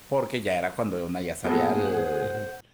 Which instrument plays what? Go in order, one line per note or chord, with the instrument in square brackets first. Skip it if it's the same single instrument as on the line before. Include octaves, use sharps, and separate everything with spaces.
[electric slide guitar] A2 A#3 F4 [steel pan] B3 A4 [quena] G#4
[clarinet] C5 [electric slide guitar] F#5